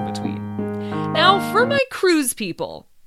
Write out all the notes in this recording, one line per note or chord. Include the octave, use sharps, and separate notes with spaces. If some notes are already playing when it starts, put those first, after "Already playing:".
Already playing: G#2 G5
G#2
G#3
D#3
D#5
A#3 F5
A#2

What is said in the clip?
between. Now, for my cruise people,